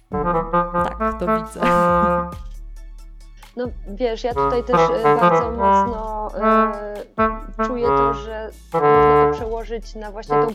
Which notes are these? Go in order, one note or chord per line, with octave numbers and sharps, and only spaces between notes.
D3
F3
E3
F3
F3
A3
A3
F3
C#3
F3
E3
D3
F3
E3
G3
A3
A3
A3
C#3
E3
D3
D3